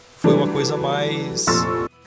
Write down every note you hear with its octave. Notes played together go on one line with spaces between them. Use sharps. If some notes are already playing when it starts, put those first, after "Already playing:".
E3 F#3 G3 A3 D4 A4
F1 A#2 C6 C#6 E6 A6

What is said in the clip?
foi uma coisa mais.